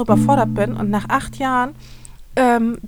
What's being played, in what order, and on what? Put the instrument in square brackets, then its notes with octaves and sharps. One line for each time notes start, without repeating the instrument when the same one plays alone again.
[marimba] B2 A3 D4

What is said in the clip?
überfordert bin und nach acht Jahren ähm,